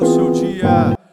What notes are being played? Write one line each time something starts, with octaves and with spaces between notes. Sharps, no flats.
E3 B3 C4 F4 G#4
G1 A#2 D#3 C5 G5